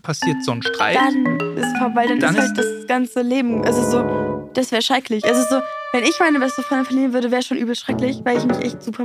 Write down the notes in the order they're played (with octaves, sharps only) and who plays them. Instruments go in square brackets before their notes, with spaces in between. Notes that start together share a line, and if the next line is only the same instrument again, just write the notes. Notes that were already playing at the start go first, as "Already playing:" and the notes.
[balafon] C4
A#4
A5
D4
E3
G#4
B3
A3
D4
G#3
A4
[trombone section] D2 G#2 C#3 B4
[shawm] D5 [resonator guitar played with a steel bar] D#5
[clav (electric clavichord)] B1 F#2 A2
D3 D#3 F#3 G#3 D#4
G2 C#3 F#3 B3 D4 G4